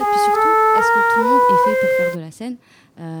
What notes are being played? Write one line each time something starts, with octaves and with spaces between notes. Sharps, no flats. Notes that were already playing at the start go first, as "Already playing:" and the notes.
Already playing: G#4
A4
A#4
B4
C5